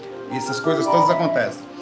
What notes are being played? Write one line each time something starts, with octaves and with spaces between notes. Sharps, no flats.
C5
G5 A#5
G#4 C5 F6
E4 G4 E5 D6
D5 G5 A#5 B5
D#5 E5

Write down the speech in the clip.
E essas coisas todas acontecem.